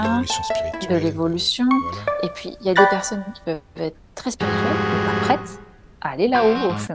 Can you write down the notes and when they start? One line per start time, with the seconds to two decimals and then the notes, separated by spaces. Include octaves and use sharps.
0.05 C5
0.30 A5
0.50 E5
0.73 E4
1.71 C#6
2.08 D5
2.76 D5 G5 B5 F#6 A6 A#6
4.41 F2 G#2 G3 F#4 G#4
6.35 C4 F#4 C6 G6
6.55 F#3 F#4
6.69 G#2